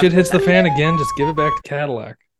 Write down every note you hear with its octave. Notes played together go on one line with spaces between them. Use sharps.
C5
G4
E5
G#5
C#6
A#5
C#6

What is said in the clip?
shit hits the fan again, just give it back to Cadillac.